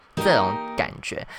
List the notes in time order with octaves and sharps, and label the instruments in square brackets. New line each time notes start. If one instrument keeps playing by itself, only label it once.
[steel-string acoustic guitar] A#3 D#4 G4 A#4